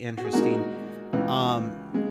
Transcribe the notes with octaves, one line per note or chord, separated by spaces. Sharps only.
F#4
G#4
A#2 G#3 D#4 F#4 A#4
C#2 C#3 E3
C#3 G#3